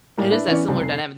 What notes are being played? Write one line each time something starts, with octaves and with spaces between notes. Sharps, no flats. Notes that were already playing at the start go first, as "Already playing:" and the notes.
A2 G3 G#3 A#3
D4 E4 B4
E3 B3 C#4 C#5 D5
C#2 F#2 C3 G3 C4
F1 C7